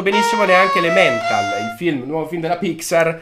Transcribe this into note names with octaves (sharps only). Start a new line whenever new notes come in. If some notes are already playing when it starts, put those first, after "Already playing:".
A#4
C#5
E5
F5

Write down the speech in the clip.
benissimo neanche Elemental, il film, il nuovo film della Pixar.